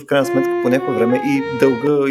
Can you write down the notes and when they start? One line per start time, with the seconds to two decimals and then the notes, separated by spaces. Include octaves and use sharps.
0.22 F4
0.80 F#4
1.09 G#4
1.38 A#4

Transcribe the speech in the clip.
в крайна сметка по някое време и дълга